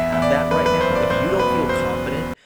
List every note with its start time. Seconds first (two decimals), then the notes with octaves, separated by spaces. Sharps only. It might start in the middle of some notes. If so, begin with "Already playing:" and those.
Already playing: E2 E5
0.12 E2 E5
0.22 D5
0.32 E2
0.51 F#1 B4
0.66 B4
0.71 F#1
0.81 C5
0.91 F#1 D5
1.10 F#1 C5
1.30 B2
1.39 B4
1.49 E2
1.69 E2 C5